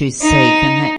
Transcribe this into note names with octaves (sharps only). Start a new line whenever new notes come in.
D#4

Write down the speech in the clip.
you seek and that